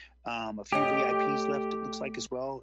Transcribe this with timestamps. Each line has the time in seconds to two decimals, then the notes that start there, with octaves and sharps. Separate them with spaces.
0.72 A3 G4 C#5 D#5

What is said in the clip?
Um, a few VIPs left, it looks like, as well.